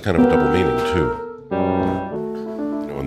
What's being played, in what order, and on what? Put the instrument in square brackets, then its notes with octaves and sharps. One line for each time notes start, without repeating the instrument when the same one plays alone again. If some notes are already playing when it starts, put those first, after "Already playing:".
[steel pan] B3 [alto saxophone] G4 [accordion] A#4 E6
[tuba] F#2 [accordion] B2 [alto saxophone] G3